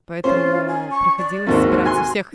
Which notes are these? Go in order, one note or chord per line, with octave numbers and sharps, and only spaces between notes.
C#4 F4 C5
G#5
C#6
D5
G#1 D#2 F#4 C5
G#5 C6